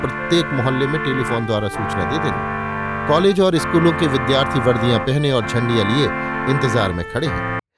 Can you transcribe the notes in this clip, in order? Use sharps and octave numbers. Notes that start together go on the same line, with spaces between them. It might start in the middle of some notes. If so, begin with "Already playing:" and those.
Already playing: D3 A3 D4 F4
C5
C5
A4
G4
G2 D3 A3
F2 D3 A3 C4 F4 A4
C5
D5
D3 A3 C4 F4 G5
D5
C5
A4
A2 F3 C4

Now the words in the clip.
प्रत्येक मोहल्ले में टेलीफोन द्वारा सूचना दे देंगे। कॉलेज और स्कूलों के विद्यार्थी वर्दियाँ पहने और झंडियाँ लिए इंतज़ार में खड़े हैं।